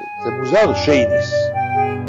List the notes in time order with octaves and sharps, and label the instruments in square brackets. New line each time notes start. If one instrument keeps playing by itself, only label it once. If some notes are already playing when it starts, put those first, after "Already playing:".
Already playing: [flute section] G#5
[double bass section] G2 [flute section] G#4
[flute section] G#5
[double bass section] F2 G#2 [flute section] D4
[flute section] D5
[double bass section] G2 B2 [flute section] D5
[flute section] D5
[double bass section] G2 B2 [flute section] G5
[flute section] G#4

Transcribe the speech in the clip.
זה מוזר, שייניס.